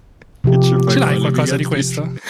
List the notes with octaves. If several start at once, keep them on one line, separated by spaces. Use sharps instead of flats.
C3 F3 G4